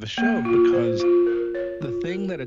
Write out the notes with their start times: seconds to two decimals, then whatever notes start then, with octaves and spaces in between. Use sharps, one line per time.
0.18 A#3
0.45 F4
0.73 C5
1.00 F4
1.27 A#4
1.55 C#5
1.81 F4
2.08 A#4